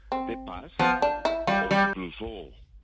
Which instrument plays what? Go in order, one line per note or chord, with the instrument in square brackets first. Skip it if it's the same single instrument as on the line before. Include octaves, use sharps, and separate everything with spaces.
[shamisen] C4
[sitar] F3 [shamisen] B3
[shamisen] D4
E4
[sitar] G3 [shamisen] F4
[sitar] G3